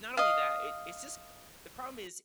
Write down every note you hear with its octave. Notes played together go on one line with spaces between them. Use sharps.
D#5 F5